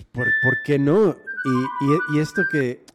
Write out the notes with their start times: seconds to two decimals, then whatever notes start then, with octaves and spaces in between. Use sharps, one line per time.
0.19 A6
1.27 G6
1.37 F#6
1.45 D6
1.54 C6
1.64 B5
1.75 B5
1.87 D6
1.99 F#6
2.35 G6